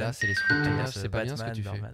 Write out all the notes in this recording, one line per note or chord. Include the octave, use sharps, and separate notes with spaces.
A#6
G6
D3 F#6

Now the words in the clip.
là c'est les secrets de tournage alias, c'est euh, pas bien ce que tu fais.